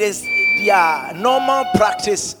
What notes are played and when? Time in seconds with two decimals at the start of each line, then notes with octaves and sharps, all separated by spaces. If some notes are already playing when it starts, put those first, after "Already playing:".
0.25 D7
1.22 F#5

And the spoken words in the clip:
is their normal practice